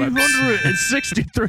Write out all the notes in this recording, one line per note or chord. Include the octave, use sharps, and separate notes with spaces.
G6 A6 D7 E7 G7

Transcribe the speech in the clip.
webs- hundred and sixty-three